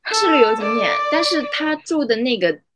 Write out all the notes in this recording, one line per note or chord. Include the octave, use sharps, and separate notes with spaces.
A4
D5